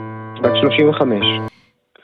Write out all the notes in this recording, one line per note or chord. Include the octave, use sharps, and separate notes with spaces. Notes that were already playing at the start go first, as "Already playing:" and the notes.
Already playing: A2
A2 D5
A2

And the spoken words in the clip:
בת 35.